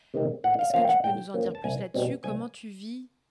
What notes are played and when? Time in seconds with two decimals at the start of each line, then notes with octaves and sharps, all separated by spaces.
0.14 C3 D#3 G#3 C4
0.44 A2 F#5
0.59 F5
0.74 F3 A#3 C#4 F5
0.84 G5
0.89 F#5
1.04 A2 G5
1.34 F3 A#3 C#4
1.55 A5
1.64 C2 G#5
1.94 B2 G3 C4
2.24 C2 G#5